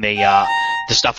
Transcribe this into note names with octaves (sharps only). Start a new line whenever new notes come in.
G5
A#5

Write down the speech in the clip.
the uh the stuff